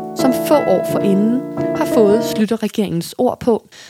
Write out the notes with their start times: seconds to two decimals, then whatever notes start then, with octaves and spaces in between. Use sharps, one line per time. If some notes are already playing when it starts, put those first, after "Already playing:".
Already playing: E3 A3 D4 F#4 F#5
0.19 E3 A3 D4 E4 F4 E5
0.53 E4 E5
0.88 D3 F3 A#3
1.57 D3 F3 A#3 E4 E5
1.75 E4 E5
1.91 D#4 D#5
2.09 A#3 A#4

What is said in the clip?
som få år forinden har fået Slytterregeringens ord på,